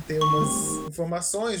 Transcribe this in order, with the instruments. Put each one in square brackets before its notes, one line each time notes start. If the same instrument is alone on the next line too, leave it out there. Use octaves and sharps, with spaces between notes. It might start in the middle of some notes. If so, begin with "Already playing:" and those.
[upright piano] D#3 [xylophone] C#6
[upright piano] G3 C4
D#3